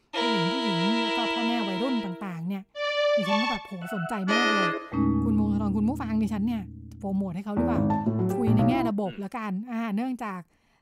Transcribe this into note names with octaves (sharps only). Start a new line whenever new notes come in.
E4 A#4
D5
A5 C#6
E5 F#5
D4 E4 G#4 C5 D#5
E2 A#2 G#3 A3 C#4 D#4
E2
G#1
A5
A2
F#3
G4
A#1
B1
E4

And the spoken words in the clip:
ผู้หญิงผู้หญิง แล้วก็พ่อแม่วัยรุ่นต่าง ๆ เนี่ยดิฉันก็แบบโหสนใจมากเลยคุณมงคลคุณผู้ฟังดิฉันเนี่ยโปรโมทให้เขาหรือเปล่าคุยในแง่ระบบแล้วกันอ่าเนื่องจาก